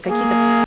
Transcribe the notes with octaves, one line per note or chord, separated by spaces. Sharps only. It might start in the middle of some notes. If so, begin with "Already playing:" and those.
A#3 G#4